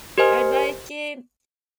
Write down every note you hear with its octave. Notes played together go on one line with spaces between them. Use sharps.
G4 A#4 C5 D#5 G#5 F6